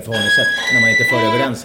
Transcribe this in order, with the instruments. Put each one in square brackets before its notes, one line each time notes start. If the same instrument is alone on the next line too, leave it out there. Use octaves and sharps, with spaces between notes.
[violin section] G#6
B6
E4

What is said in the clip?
förhållningssätt. När man inte för överens